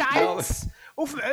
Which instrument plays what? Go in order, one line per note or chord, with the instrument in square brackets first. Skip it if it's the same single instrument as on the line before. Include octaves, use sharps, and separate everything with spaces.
[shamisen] A4 E5 G#5